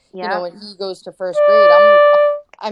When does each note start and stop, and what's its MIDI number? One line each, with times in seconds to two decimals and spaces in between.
1.36 2.36 74